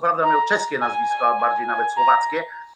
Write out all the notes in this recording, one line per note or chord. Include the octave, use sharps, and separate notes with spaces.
A#5
G#5
G#5
G#5
G#5
A#5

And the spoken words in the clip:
prawda miał czeskie nazwisko, a bardziej nawet słowackie,